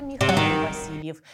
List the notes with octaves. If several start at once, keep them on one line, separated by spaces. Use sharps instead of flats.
C3
F#3
D#3